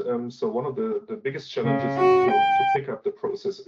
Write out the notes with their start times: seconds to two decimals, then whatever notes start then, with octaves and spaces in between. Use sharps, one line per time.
1.65 C#3
1.97 F#4
2.32 G5